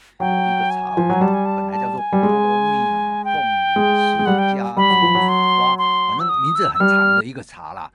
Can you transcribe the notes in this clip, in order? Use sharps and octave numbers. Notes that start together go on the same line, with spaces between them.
F#3 G5
G#5
F3
F#3
G3 A5
G#5
A5
A5
G#5
G3
G#3
G5
G#3
G#3
G3 F#5
G5
G3 B5
F#3
F3
F#3
C6
C6
E6
D#6
E6
E6
G3 F6